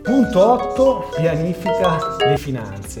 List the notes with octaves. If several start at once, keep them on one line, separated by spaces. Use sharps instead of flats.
B4 D#5 F#5 F#6
F#6
D#6
G#4 C#5 F#5 C#6
B5
B4 E5
A#4 E5 A#5
C#6
E6
G#4 D#5 F#5 G#6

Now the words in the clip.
Punto 8. Pianifica le finanze.